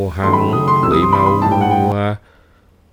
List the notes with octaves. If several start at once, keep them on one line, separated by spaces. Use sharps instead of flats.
F#2 D#3 F#3 A3 C6
B5
D#6
C6
C2 C3 E3 G3 E6
D#6
C6
B5
C6
B5
A2 G3 A5
G5
F#5
G5